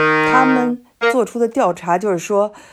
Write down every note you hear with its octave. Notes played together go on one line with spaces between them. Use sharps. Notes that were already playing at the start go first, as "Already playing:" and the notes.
Already playing: D#3
A#3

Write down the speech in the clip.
他们做出的调查就是说，